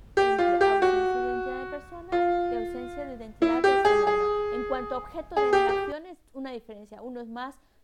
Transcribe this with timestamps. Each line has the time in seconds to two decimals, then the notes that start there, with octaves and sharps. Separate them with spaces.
0.17 G4
0.38 F4
0.61 G4
0.82 F#4
2.12 F4
3.42 E4
3.64 G4
3.85 G#4
4.07 G#4
5.37 G#4
5.53 G4
5.69 G4